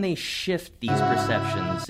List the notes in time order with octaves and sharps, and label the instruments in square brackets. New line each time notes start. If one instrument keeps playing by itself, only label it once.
[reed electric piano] G#2 C#3 [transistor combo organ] E4 F#4
[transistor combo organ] E4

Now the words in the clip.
they shift these perceptions